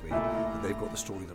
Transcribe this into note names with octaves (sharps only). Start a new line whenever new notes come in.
A#2 A3 E4